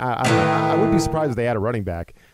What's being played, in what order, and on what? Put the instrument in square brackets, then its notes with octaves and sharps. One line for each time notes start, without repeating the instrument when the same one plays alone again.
[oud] A2 D#3 E3